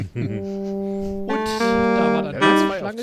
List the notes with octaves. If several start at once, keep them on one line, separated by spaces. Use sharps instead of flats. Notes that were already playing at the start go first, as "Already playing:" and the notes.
G3
A3
G3 A#3
G3 D#4